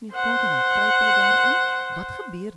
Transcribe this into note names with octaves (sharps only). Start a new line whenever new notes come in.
C5 F#5